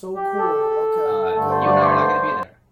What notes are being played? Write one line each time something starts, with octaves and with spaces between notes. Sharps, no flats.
G4
A4
G2 D3 A3 A4
C5
D5
C5